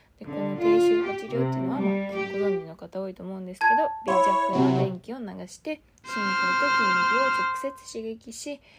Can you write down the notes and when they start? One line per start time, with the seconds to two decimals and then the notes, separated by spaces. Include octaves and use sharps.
0.24 D3
0.60 F4
1.04 G4
1.33 C3
1.73 G3
2.16 G4
3.61 A5 G#6
4.08 E4 C#5
4.53 C3 F#3
6.11 C5 F6